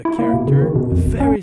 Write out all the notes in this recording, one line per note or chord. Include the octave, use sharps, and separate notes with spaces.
E4
A#3
B2
C#3
D#3
B2
F2
G#1
C#4